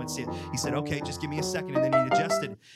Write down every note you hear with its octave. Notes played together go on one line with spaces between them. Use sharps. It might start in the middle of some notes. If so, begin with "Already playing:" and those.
Already playing: E2 D#3
F2
D3
F2
F#3
D#4 D#5
E5
G3 F5
E5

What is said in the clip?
And he said, Okay, just give me a second. And then he adjusted.